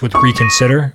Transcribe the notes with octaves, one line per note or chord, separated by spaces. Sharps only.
C#6 D#6
A#6 D#7